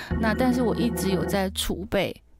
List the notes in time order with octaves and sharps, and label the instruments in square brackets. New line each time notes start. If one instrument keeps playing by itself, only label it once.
[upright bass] D#2 C4 [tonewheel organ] E3 F3 F#4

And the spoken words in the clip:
那但是我一直有在储备。